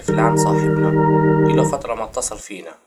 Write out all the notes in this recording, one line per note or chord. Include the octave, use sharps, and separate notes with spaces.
D#3 G3 A#4